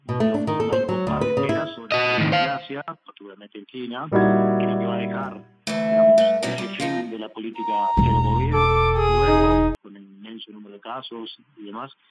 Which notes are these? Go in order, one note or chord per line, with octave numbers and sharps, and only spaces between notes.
B2
A3
D4
D#3
A4
C5
F#3
D2
B4
C#3
E4
F#4 D#5
A2 D#3
C5 F5
A#2 G3 D#4 E4 F#4 G#6
D2 E3 A3
G2 A3
B2 F#3 G3 C4 C#4 E4
G3
F3 D#4 F4
A#5
E1 A3
A4 D6
G#4 D#6
D#4